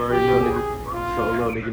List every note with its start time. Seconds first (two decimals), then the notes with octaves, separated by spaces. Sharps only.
0.11 G4
0.41 G#4
0.94 F4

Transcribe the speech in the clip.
already know, nigga. Solo, nigga.